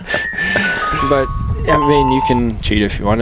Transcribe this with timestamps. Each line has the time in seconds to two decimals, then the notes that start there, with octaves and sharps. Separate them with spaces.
0.10 A6
0.24 A#6
0.38 A6
0.50 A6
0.64 F#6
0.82 D#6
0.99 C#6
1.69 C6
1.82 A5
1.95 A5
2.08 A#5
2.22 A5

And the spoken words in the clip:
but I mean, you can cheat if you want.